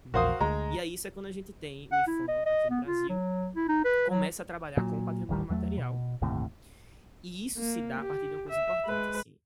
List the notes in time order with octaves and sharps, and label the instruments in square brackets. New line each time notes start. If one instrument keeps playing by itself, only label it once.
[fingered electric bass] A#1 E2 [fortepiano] F#4 C5 D#6 [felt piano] A#4 F5
[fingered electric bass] D2 [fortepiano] G#3 [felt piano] A#5
[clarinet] F#5
E4
D#5
D#5
B3
F4
F#3
E4
D#4
B4
F#3
[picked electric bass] A#2 F#3
D#1 A1 D#3 G3
E2 F#3 A3
B2
G1 D#2 A2 C3
[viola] A#3
G4
E5
G#3 B4